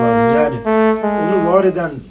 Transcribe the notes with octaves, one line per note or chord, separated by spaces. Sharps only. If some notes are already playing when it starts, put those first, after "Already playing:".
Already playing: A#3
A3
G#3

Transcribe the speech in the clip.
lazım. Yani onu var eden